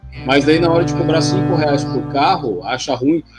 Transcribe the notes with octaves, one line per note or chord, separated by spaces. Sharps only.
B2 D3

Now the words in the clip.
Mas daí na hora de cobrar cinco reais por carro, acha ruim.